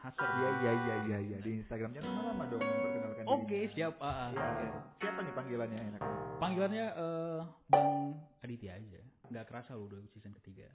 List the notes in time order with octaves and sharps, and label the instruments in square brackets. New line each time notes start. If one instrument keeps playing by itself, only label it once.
[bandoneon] F#4 G4 B4 [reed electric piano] B5 F6 G6
[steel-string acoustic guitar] A#2 B3 C#4
[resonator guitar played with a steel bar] C#5
[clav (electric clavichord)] D2 A2 C3 D#3 A#3
F#3 C#4 F4 F#4 F#5
C2 A#2 D#3
A2
[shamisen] D5 G5